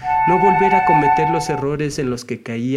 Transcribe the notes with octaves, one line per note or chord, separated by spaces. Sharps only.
F#5 A5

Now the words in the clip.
no volver a cometer los errores en los que caí.